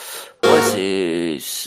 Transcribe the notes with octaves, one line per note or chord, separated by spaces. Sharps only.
G#2 F3 A#3 F#4 A#4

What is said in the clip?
Ouais, c'est